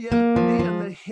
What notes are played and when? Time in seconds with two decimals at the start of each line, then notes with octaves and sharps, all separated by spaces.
0.12 A#3
0.36 F3
0.59 F3